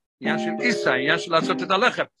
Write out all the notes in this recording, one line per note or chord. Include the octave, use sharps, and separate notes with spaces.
A3 F4 G4 D#5 G5
F4 G#4 D5 D#5 F#5
F#3 C4 D#4 F#4 G4 B4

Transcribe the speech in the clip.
עניין של איסה, עניין של לעשות את הלחם.